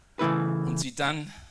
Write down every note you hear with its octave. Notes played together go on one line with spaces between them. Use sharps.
C#3 E3 A3 E4 B4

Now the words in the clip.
und sie dann